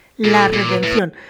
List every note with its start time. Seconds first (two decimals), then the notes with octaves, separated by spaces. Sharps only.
0.24 A#2 A4
0.53 A#2
0.68 B4
0.83 A2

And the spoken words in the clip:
la redención.